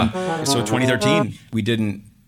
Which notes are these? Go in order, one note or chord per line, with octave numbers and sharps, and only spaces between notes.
F#3
E3
D#3
C#3
G#2
A2
C3
G#3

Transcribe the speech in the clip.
Um, so 2013, we didn't